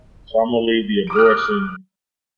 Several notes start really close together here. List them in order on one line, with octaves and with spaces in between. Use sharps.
D7 D6 D#6 F6 F#6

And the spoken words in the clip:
so I'm gonna leave the abortion